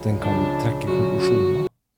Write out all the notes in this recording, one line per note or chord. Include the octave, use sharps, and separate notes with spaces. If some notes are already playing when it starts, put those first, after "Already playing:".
Already playing: C#2 C#3 F3
C#2 C#3 F3 D4
F#2 D3 F#3 C#4 F4 F#4
F#4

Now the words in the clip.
den kan trekke konklusjoner